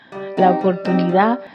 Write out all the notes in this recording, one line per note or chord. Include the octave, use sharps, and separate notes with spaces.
G3
C4 D#4 G4
G3
C4 D#4 G4
G3